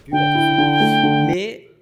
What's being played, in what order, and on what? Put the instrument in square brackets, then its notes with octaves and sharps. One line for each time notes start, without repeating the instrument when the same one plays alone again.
[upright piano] D3 [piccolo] G5
[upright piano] E4
D3
A3
D3